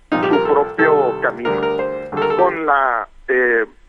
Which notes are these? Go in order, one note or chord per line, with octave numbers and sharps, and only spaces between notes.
C2 A#2 F3 D#4
G4
A#4
A4
C2 C3 D#3 G3 A4
D2 D3 G3 A#4
A#4
C5
D#2 D3 G3 A4
A#4
A4
G4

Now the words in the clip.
su propio camino. Con la eh,